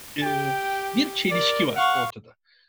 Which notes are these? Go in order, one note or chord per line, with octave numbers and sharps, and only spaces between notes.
G4 G5
A#4 D5
F5 F#5 C#6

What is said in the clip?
e, bir çelişki var ortada.